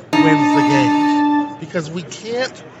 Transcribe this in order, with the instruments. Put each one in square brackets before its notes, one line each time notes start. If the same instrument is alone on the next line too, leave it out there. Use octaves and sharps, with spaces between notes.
[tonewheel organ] D4 A5 [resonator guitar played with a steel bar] D#4